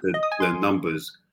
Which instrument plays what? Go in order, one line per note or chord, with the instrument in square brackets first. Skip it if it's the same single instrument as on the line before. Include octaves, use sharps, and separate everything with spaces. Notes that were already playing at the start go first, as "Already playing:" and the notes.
[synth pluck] D#5
D#6
G#5
C6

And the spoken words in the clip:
that the numbers